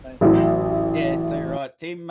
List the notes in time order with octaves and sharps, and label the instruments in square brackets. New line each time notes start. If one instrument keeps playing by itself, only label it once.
[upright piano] A1 A2 F#3